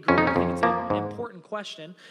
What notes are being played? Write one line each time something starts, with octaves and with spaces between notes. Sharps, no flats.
F2 C#4
D#4
C#4
F2
F3 A#3
G#2